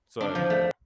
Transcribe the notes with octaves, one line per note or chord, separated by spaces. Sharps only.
D4
F3
A3